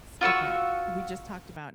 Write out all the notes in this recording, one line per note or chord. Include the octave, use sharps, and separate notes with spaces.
F4 F#4 C#6 E6